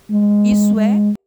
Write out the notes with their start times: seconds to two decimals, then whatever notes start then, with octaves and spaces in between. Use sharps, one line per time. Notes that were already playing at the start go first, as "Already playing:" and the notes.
0.10 G#3
0.76 G#3